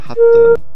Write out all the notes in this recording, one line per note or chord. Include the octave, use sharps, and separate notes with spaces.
A#4